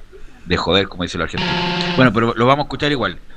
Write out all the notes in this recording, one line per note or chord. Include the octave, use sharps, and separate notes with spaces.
F3 F#3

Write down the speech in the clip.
de joder, como dice el argentino. Bueno, pero lo vamos a escuchar igual.